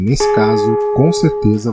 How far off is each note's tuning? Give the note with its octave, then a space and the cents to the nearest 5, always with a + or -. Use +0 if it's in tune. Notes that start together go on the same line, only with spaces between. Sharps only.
G#4 +0 G#5 +40